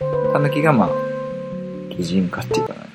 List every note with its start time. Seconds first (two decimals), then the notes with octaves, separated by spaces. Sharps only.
0.01 D3 C5
0.13 B4
0.22 A3 C5
0.44 D3
0.65 A3
0.87 B3 C5
1.09 B3
1.30 F#3
1.52 F#3
1.74 D4
1.96 B2
2.17 G3
2.39 B2
2.51 A4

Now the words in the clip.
タヌキが、まあ、擬人化っていうかな、